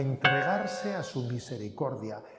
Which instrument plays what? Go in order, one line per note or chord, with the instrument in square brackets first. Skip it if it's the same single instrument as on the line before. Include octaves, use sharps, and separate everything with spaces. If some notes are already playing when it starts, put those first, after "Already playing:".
[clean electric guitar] C5 C#5 F#5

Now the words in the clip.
entregarse a su misericordia.